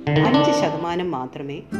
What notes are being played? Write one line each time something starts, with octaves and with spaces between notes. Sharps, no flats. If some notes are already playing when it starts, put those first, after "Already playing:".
D3
D#3
C4
D4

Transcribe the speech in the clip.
അഞ്ച് ശതമാനം മാത്രമേ